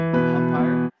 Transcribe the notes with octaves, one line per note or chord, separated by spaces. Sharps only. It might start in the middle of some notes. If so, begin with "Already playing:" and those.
Already playing: E3
B2 B4
B2
B2